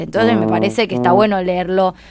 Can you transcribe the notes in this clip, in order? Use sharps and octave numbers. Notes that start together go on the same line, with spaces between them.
A2
B2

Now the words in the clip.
Entonces me parece que está bueno leerlo